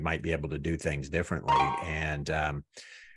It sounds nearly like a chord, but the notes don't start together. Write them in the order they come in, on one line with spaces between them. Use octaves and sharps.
A#5 C6 C#6 G5